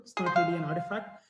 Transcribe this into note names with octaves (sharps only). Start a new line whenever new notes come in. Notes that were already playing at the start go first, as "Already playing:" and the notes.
G#4
C5
F5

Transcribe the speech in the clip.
It's not really an artifact.